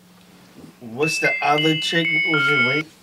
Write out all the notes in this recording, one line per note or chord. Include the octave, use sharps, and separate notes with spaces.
E7
C7
F#7
C#7
F6
C#7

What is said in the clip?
what's the other chick? Was it Ray?